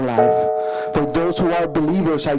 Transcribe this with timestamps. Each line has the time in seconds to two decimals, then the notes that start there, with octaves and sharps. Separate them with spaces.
0.18 A4 D#5 F#5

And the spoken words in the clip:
life. For those who are believers, I